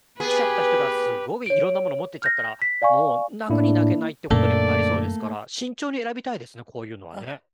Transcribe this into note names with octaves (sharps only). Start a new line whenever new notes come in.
B3 G4 G#4 B4
C#5 D7
F6 G6 A#6
B6
D5 F5 G#5 C#6
A2 A#3 D4 E4
F#2 A#2 D3 A3 A#3 A4 D5